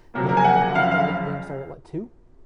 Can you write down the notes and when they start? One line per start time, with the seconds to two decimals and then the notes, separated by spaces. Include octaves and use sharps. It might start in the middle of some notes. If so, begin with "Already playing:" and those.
0.14 F2 C3 F#3 A#3
0.29 A#4
0.37 G#5
0.44 F#5
0.75 F#1 F2 C#3 F5
0.91 F5